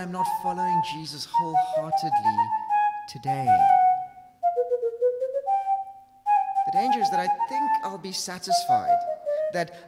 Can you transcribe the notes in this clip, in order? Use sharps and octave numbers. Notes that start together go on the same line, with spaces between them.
A#5
G#5
A5
G#5
A5
A#5
F#5
D#5
G5
G#5
A5
A#5
A5
G#5
G5
F#5
G5
F#5
F5
B4
B4
A#4
B4
C5
C#5
G5
G#5
G5
G5
G5
G#5
G5
G#5
G#5
A#5
A5
F5
F#5
F5
D#5
D5
D#5